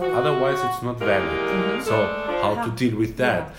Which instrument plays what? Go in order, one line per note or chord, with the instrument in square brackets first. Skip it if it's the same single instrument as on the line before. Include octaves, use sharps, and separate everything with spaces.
[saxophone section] F#4
D3 E3 G#3 A#3 G4 A#4
G#3 A3 D4 A4
F3 D4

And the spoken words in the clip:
Oh. Otherwise, it's not valid. So, how, How- to deal with that?